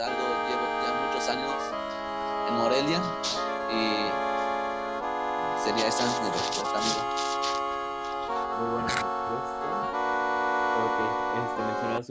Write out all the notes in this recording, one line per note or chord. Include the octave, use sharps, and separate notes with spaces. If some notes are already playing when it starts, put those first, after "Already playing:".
A#3 D#4 G#4 G5
C#5
D5
G#3 C#4 E4 G#4 D#5
A3 C#4 F4 G#4 D#5
D5
C#5
D5
B3 D4 F4 G#4
C5
C#4 F4 G#4 C#5
A#3 C#4 F#4 A#4
A4
G#4
A4
G#4
A4
A#4
A#3 D4 F#4 B4
G#3 C#4 F#4 C5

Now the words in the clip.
algo llevo ya muchos años en Morelia y sería esa mi respuesta, amigo. Muy buena respuesta. Ok, este, mencionabas